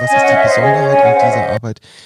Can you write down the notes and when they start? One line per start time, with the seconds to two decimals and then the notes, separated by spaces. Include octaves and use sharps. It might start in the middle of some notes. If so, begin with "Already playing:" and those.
Already playing: D#5
0.08 C#4 G#5
0.22 C#4 F#5
0.34 E5
0.44 C5 D#5
0.61 G#4 C#5
0.78 C#4
0.90 G#5
0.96 C#4
1.04 F#5
1.14 C5 E5
1.31 C5 D#5